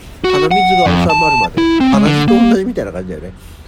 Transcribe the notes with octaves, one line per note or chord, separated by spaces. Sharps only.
F#4
F#5
F2
A5
E4
C4
G#3
D3
A#3